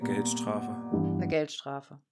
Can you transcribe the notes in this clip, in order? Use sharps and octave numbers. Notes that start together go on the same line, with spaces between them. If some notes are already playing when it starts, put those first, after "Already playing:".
Already playing: A#2 G3 B3 A#5
F#5
G2 E3 G3 B3